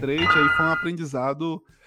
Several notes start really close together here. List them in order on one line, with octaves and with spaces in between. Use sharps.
F7 B6 D#6 F6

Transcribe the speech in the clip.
trade, aí foi um aprendizado